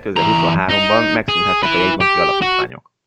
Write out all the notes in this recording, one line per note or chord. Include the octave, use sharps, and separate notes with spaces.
E2 A#5
D#4
G#4
E4 B4
G4
F#4